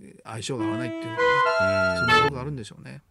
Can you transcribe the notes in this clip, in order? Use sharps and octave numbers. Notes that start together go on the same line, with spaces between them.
E4
B4 C6
E5 A5 F6
G2 A#2 A4